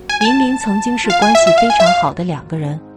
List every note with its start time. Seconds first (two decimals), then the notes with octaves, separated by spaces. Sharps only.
0.09 G#5
0.21 G#5
0.25 A5
1.10 F5
1.22 G#5
1.35 E5
1.47 E5
1.58 F5
1.70 G#5
1.80 E5
1.86 F5